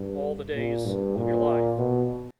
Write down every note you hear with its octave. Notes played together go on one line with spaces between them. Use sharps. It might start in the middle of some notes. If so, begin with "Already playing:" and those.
Already playing: G2
A#2
G2
A#2
B2